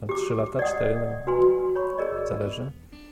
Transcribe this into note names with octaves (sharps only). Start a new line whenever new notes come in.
G4 D6
D5 D#5 F#5 D#6
F#4 B4 G#5 C6
C#5 B5 C#6
G#4 A#4 D5 D#5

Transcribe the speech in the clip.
tam 3 lata, 4, no zależy,